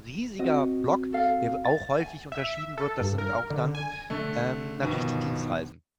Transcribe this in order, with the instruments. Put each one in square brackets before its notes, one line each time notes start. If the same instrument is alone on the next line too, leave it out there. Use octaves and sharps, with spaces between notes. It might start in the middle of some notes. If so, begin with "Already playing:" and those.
[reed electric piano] C4 F#4 [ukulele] D#5
[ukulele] A4 F5
[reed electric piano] A6
[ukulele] G#5
[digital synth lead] E5
A4
G2
A#4
D3
G#5
[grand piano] D3 A3
G1 B2 D#3 F3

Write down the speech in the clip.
riesiger Block, der auch häufig unterschieden wird, das sind auch dann ähm, natürlich die Dienstreisen.